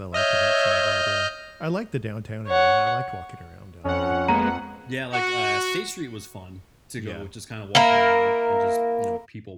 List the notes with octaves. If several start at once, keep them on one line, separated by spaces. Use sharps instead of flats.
C#5 D#5 E5 F6 G6
C#5 F#5
F2 C#4 F#5
G#3 A#3 B3 A#5
F#4
A#3 E4 A#4